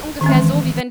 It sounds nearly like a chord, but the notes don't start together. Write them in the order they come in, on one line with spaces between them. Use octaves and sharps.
D#3 C#4 C4 G#3 E3